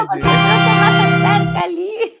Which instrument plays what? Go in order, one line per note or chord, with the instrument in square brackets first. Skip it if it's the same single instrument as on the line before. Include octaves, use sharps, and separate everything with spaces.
[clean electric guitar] C2 E3 C6 [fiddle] G4 G5 [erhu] F5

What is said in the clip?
porque pronto vas a estar, Cali,